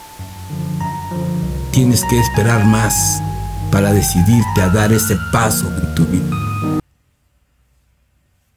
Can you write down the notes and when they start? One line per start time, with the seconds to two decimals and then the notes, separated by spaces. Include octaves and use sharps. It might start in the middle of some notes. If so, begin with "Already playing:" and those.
Already playing: A5
0.19 F#2
0.50 D3 F3
0.81 F#2 A#5
1.11 D3 F3
1.43 C2
1.73 A#2 F#3
2.03 C2 A#5
2.18 A#5
2.34 A#2 F#3 G#5
2.50 G#5
2.65 G#1 G#5
2.95 G2 D#3
3.26 G#1
3.57 G2 D#3
3.87 G#1 G5
4.03 G5
4.17 G2 E3 A3 G#5
4.33 A5
4.41 B5
4.48 G#1 A#5
4.57 F6
4.64 E6
4.78 G2 E3 A3 F#6
4.94 F6
5.09 D#2 F6
5.39 D3 F3 A#3
5.71 D#2
6.01 D3 F3 A#3
6.32 G#2 D#6
6.62 D#3 G3 B3 D#4